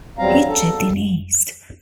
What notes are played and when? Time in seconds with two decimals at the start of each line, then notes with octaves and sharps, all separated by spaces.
0.19 E2 F#3 G3 C4 F5 A#5
0.48 A4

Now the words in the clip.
هیچ جدی نیست